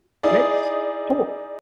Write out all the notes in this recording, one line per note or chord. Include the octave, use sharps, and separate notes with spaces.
D#4 E4 G#4 D5